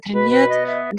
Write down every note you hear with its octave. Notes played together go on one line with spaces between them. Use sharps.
B2 B4
B4
B3 D#5
E5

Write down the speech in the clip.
trainiert. Und